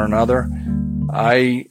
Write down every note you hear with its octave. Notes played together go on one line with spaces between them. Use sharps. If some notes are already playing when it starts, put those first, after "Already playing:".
Already playing: D2 D3 G3 A#3
D2
D3 G3 A#3
D3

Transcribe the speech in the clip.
or another, I